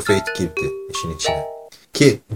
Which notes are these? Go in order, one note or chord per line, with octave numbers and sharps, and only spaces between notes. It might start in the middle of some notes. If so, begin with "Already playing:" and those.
E5 A5 E6 F6 A6
A#4 F#6 A6 D#7
G4
C#6
A#4 D#5 E5 G5 G#5 A#5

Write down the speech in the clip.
Fate girdi işin içine. Ki